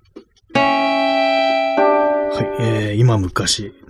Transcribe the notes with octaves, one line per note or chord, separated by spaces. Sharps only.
C#4 E5 G5
D4 G4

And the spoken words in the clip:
えー、今昔